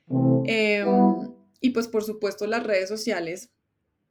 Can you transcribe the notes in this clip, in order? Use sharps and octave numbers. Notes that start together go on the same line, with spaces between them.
C3 E3 A3 C4
G3 B3 E4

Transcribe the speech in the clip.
Eh, y pues, por supuesto, las redes sociales